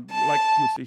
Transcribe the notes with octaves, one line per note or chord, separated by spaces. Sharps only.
A5